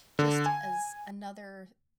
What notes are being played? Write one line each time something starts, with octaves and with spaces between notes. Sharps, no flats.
D3
G#5